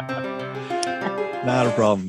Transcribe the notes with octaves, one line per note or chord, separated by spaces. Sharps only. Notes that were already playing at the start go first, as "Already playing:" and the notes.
Already playing: C3
C4
G3
C3
G#4
F4
C4
G3
G#4
F4
D4
G#3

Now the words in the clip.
Not a problem.